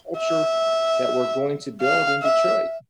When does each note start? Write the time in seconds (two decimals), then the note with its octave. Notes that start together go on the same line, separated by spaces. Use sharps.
0.18 E5
1.81 F5
2.23 E5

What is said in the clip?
culture that we're going to build in Detroit